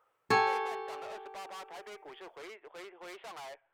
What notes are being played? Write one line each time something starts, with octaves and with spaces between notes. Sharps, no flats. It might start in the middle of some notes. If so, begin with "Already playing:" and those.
G4 A4 G#5 C#6